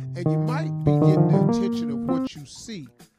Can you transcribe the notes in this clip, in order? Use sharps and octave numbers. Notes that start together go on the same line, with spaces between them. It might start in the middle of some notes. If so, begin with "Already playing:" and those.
Already playing: C3
D#3
D3
D#3
F3
G3
A#3
C4